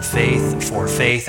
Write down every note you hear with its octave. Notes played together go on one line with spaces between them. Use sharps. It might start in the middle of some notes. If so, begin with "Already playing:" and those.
Already playing: E1 F#6
D2 D3 G3
A1
G2 D3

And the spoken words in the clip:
faith for faith,